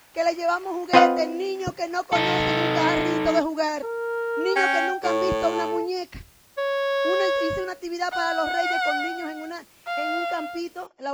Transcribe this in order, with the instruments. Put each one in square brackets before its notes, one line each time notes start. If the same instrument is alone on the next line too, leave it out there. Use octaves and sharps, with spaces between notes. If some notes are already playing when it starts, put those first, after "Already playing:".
[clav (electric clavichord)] C4 F4 B4 D#5 F5 F#5
[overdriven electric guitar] D#4 A4
[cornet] A#4
[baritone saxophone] C#4 [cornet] G5
[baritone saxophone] A2 [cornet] C#5
[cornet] A4
[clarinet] C#5
[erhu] F#5
F5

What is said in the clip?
que le llevamos juguetes, niños que no conocen un carrito de jugar, niños que nunca han visto una muñeca. Una, hice una actividad para los reyes con niños en una, en un campito, la